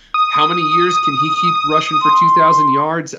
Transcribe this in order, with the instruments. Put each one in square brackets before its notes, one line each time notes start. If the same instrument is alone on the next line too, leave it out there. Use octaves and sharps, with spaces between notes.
[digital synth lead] D#6
[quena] C6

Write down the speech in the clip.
how many years can he keep rushing for 2000 yards?